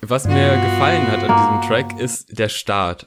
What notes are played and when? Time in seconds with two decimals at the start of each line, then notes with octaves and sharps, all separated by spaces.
0.25 G2 B3 F4 F#4
1.29 A#3